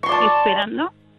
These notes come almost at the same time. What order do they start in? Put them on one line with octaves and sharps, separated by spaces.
C#6 C6 D5 A5